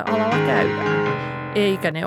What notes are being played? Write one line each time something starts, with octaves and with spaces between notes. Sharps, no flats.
G#2
D#3 G#3
G#2
D#3 G#3
F1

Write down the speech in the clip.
alalla käydään. Eikä ne